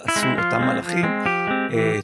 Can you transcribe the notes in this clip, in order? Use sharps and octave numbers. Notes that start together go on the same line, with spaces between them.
E4
G#3 C4
E4
F3 F4
G#3 C4
F3
G#3 C4
F3 G4
G#3 C4
E3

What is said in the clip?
עשו אותם מלאכים, אה,